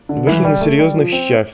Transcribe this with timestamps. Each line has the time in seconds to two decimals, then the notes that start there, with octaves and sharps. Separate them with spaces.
0.09 D3
0.27 E3
0.44 G3
0.61 A3
0.79 G3
0.96 F3
1.12 C4